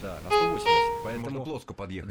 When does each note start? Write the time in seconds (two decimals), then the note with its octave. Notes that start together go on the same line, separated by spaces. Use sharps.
0.31 G#4
0.66 A#4